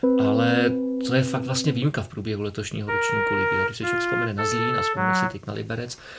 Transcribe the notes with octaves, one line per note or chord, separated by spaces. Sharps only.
C4 B4
A#4
F4
A4
F#3